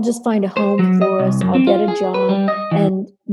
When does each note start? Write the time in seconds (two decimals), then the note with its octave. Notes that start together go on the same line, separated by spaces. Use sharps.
0.57 C5
0.79 F#3
1.02 D#5
1.20 C2
1.42 F#2
1.55 C4
1.67 F4
1.88 G#4
2.14 B4
2.29 G3
2.48 D#5
2.71 E3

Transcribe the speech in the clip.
just find a home for us. I'll get a job and